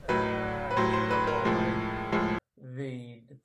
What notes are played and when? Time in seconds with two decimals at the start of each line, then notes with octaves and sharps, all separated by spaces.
0.09 A2 F#3 B4
0.71 B4
0.76 A2 F#3 C5
0.93 C5
1.11 B4
1.27 A#4
1.45 A2 F3 G#3
2.12 A2 F3 G#3